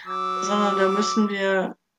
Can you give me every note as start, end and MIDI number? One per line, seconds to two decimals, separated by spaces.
0.07 1.33 54
0.07 1.33 86
0.07 1.33 88